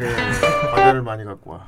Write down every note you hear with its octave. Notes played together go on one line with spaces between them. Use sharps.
B3
D5
G4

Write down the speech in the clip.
예, 예. 과자를 많이 갖고 와.